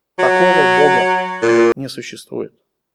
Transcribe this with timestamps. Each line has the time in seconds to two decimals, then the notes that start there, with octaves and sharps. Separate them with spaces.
0.19 F#3
1.42 A#2